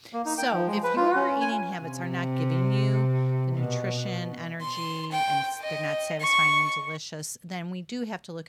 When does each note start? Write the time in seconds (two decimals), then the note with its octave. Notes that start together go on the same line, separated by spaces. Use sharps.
0.13 A#3
0.26 D#4
0.38 G5
0.53 F3
0.67 G#3
0.83 B4
0.97 F4
1.15 C#4
1.41 G#5
1.82 C3
3.55 B2
4.61 C6
5.11 G5
5.61 D#5
6.20 C#6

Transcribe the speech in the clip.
So, if your eating habits are not giving you the nutrition, energy, and they're not satisfying and delicious, then we do have to look